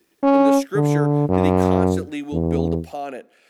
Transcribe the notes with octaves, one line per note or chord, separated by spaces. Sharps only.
C#4
D3
F#2
E2